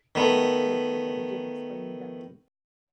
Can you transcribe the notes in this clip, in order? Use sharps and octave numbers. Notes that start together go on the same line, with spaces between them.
D#3 A3 B3